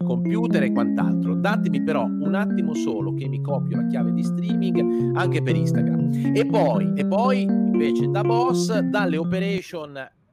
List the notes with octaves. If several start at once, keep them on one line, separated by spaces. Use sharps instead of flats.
F3
E4
G#3
C#4
F3
F3
G#3
C#4
G3
G3
A#3
E4
C#3
C#3
F3
A#3
F3
F3
A#3
F4
C3
C3
E3
A#3
C#3
C#4
E3
G3
G3
G3
A#3
F4
C#3
F4
F3
C4
F3
F3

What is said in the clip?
computer e quant'altro. Datemi però un attimo solo che mi copio la chiave di streaming anche per Instagram. E poi, e poi invece da Boss, dalle operation